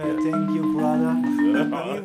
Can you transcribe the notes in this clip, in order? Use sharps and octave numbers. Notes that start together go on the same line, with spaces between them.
D#4
D#4
G3
D#4
D#4
B3
B3
B3
D4
D4
A#3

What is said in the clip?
Okay. Thank you, brother. give,